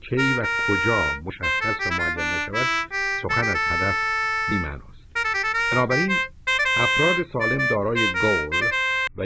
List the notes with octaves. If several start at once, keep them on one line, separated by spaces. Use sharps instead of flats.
A#4
A#4
C5
A4
G4
E4
F4
D4
E4
G4
A4
G4
A4
A#4
A4
G4
A4
A#4
G4
C5
C5
D5
C5
D5
D5
C5
A#4
C5
D5
C5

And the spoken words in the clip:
کی و کجا مشخص و معین نشود سخن از هدف بیمعناست. بنابراین افراد سالم دارای گول و